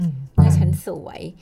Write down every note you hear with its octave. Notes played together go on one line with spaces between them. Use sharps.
F#2 D3 F3